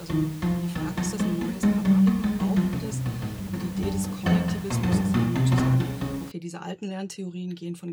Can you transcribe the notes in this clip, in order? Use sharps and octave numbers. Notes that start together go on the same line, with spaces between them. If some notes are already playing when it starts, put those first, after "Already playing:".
D#3
F3
D#3
F3
G#3
A#3
G#3
G3
A#3
G#3
G3
F3
C#3
C3
A#2
G#2
G2
F2
G2
F2
G2
G2
F2
G#2
A#2
F2
G2
A#2
C3
A#2
C3
C#3
C#3